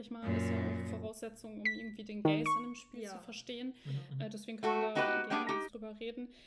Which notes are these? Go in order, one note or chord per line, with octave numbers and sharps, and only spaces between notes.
F#2 A#2
B6
D#3
C#6
A3 F#4 A4
B3 D#4 F#4 G4 A4 B4
G3 B3 D4 G4 G#4
D#4 G4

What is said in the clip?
ich mal, ist ja auch Voraussetzung, um irgendwie den Gaze in einem Spiel Ja. zu verstehen. Mhm. Äh, deswegen können wir da gerne jetzt drüber reden.